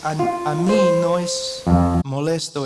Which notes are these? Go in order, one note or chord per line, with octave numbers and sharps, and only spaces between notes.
F4
C5
F2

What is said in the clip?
a, mí no es molesto